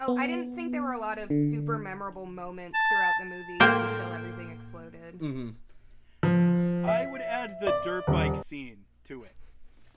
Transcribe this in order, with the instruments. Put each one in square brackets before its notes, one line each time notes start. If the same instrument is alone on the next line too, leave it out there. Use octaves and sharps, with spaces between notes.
[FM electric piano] B3
D3
[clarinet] A5
[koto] A2 A#3 C5 G5
[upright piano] F3
E5
D5
D#1